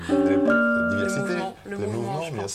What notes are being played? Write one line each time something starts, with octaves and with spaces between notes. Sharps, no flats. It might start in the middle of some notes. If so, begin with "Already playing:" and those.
C#4 D4 G4 C#5
A#3 D5 F6